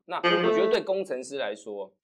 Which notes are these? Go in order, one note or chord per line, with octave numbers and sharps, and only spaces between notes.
F3
G#3
F3
A3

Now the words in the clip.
那我觉得对工程师来说。